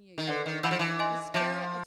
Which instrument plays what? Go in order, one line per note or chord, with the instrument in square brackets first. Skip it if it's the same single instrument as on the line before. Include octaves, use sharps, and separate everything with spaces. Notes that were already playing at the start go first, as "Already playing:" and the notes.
[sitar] D#3
[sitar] D3 [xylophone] B4 D5 F#5
[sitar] D#3
[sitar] E3 [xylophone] F#5 B5 E6 G6
[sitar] F3
E3
[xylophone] D#5 G#5 C6
[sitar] F3 [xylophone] E5 A5 D6 G6